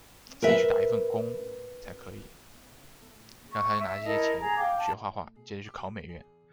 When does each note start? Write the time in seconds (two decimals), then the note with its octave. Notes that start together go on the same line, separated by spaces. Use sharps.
0.42 A#4 B4 E5
3.50 C#6
3.80 E5
4.03 E4 A4 A#4 D#5
4.38 G#4 A#5
4.57 F5 G5 D6
4.78 A5